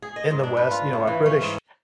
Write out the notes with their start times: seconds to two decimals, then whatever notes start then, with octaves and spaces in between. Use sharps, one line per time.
0.02 G#4
0.16 D#5
0.31 G#2
0.43 D4
0.57 B4
0.71 F4
0.93 C#3
1.07 E3
1.26 C#4
1.42 G#2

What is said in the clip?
in the West, you know, a British